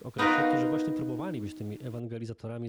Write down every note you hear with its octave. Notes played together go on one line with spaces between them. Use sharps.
B3 D#4 F4 F#4 A#4 B4